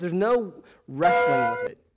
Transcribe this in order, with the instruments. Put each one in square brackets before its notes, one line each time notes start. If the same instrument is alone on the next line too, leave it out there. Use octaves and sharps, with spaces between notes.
[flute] B4 [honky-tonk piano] F5